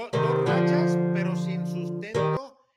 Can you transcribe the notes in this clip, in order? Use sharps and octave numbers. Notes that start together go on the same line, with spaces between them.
C3 D#3
D3 F3
D#3 G3